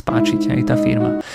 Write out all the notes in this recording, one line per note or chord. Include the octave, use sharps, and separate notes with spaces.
G#2 E4
D#4
F#4